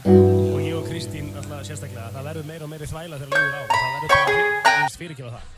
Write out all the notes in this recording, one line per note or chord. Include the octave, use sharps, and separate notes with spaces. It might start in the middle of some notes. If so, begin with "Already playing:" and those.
G2 E4 F#4
C#5 G6
A#5 B5
C#5 G5 B5 C#6
G#4
G5 G#5 A#5 F#6